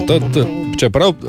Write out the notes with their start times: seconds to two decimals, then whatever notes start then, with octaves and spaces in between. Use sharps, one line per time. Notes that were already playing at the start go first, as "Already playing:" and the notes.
Already playing: D4
0.09 B2
0.26 C3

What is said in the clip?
To, to, čeprav